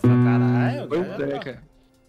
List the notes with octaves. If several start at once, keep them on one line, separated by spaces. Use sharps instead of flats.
B2